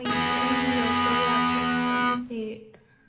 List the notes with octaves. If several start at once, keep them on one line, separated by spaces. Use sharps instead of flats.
B3 G#4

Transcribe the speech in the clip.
Y he vivido sola prácticamente.